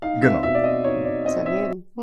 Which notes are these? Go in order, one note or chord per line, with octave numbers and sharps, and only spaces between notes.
D#4 F5
C4 E5
B2 E5
D5
C4 D#5
D#4 C#5
D#4 D5
C4 D#5
C4 E5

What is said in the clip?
Genau. genau. Zerreden.